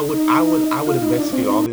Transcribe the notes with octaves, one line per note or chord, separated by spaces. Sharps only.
D#4
F4
D#4
D4
C4
D#4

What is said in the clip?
would, I would, I would investigate all the